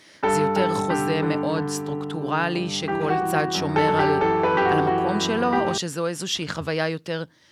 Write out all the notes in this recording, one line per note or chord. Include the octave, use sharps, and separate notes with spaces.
G2 A4
G2 A4
D3 G4
D3
D3
D3
D3
G2
E3 G4
F#4
E3
F#4
F#2
A4
F#2
G4
E3 A4
B4
F#2 G4
F#4
E3 F#4
F#2
A2 G4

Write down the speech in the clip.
זה יותר חוזה מאוד סטרוקטורלי, שכל צד שומר על, על המקום שלו, או שזו איזושהי חוויה יותר...